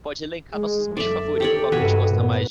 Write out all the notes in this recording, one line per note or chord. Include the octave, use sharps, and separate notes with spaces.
G#3 G#4
F#1 A4 D5 E5
D#3 G4 C#5 D5
G2 C3 D#3 F#4 B4 C#5
A#2 B3 A#4